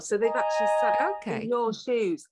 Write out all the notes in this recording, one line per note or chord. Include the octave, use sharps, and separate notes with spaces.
D#5 G#5 A#5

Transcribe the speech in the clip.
So they've actually sat okay. in your shoes.